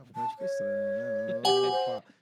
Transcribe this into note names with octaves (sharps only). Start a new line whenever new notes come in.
A5
C#5
G4 F#5 G#5
C5